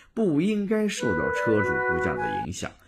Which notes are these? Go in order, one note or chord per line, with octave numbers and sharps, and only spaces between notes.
B4
A#4
D5
F#4
G#5